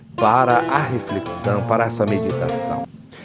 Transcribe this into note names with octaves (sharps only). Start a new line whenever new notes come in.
F4
E3
G2
E4
F2
A#2
A3
C3
A#3